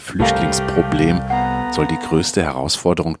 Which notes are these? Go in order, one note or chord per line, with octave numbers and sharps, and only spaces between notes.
C2 A3 G4 A#4 F5
B3 F#5 A#5